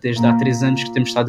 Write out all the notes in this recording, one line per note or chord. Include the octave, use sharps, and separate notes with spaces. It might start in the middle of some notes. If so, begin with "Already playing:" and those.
A#2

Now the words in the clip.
desde há três anos que temos estado